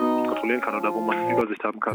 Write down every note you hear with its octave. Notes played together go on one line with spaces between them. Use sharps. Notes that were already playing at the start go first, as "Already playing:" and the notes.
Already playing: B2 D#4 D#5
C#4
F3
A#2